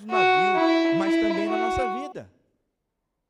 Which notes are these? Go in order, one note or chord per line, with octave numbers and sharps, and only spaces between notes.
F#4
E4
E4
F#4